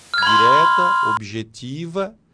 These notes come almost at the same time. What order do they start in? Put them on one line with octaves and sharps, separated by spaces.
F6 G#6 B5 C6